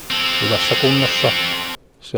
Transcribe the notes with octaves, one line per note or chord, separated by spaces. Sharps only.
C4 A4